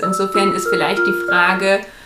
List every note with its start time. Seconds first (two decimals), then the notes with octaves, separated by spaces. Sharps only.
0.03 D5 E6
0.34 F4 E6
0.65 A#4 F6
0.97 F4 F6
1.28 D5 F6